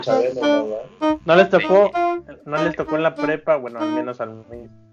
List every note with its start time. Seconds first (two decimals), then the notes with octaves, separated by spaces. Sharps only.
0.09 C4
0.40 D4
1.02 D#4
1.32 F4
1.64 D#4
1.95 F4
2.57 D#4
2.87 D#4
3.18 D4
3.80 D#4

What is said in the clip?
Chabelo, ¿no? No les tocó, no les tocó en la prepa, bueno, al menos al mí,